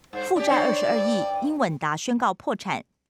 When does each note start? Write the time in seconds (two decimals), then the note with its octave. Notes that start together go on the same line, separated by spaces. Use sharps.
0.13 G2 C5
0.36 C#4 G4 D5
0.49 D4 C5 C#5
0.85 G2